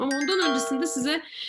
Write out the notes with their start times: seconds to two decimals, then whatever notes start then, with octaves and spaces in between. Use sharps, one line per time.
0.11 G6 A#6
0.21 G#6 C7
0.32 E6 G6
0.42 A#4 E5 G5 C#6 F6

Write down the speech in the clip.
Ama ondan öncesinde size